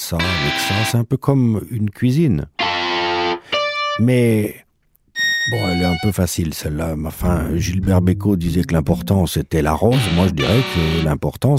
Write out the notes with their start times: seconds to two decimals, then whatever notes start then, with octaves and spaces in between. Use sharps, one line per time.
0.20 E4 G4
2.60 F4 A4
3.54 D5
5.17 A#6
5.54 F#5
7.20 C#2 G3
7.57 G#2 D#3
7.83 G2 D#4
8.44 C#3 C4
8.88 F3 A#3
9.92 C#2
10.40 F#3 D5